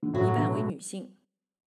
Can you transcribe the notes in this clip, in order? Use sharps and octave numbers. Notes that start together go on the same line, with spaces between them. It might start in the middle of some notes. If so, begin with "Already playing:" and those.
D3
A2 C#3 F#3
B2 D3